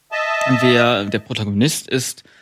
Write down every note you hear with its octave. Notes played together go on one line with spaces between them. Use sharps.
D#5 E5 A5